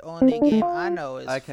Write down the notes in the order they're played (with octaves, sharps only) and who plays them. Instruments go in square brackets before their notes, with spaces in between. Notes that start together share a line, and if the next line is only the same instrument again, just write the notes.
[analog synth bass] C4
A#3
D4
A3
F4